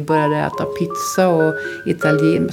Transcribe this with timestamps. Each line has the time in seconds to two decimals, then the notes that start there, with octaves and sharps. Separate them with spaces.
0.09 A#5
0.16 F4 B5
0.53 G#4 C#5 C6
0.90 F4 D6
1.15 G6
1.28 G#4 C#5
1.40 F#6
1.65 F4 G6
2.01 G#4 C#5 F6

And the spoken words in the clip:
började äta pizza och italien,